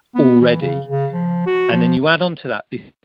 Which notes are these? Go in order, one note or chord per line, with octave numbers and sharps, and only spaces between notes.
B3
E3
C#3
C#3
F3
F#4
F3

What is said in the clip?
already, and then you add on to that this